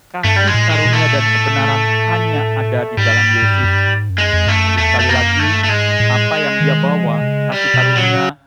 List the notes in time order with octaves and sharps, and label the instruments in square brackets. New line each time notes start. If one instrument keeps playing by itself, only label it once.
[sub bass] G2 [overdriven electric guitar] A3
[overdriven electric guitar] G3
G#3
[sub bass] A2
[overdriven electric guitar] G#3
[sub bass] A#2
[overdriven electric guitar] A3
[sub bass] A2
[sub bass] G#2 [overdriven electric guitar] G3
[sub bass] G#2
G2
F#2
G2
G#2
F#2
[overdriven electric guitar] G#3
[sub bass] F2
[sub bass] G2 [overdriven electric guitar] A3
[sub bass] F#2
[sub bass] E2 [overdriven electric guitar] A3
[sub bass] F#2
[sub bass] F2 [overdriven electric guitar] A3
[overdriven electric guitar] A#3
[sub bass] F#2
[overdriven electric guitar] A3
[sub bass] G2
[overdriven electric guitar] A3
[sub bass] G#2 [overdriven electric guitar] G#3
[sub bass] A2
D#3
F3
D#3
C3
C#3
[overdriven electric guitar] G3
[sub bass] B2
[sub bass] A#2 [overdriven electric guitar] F#3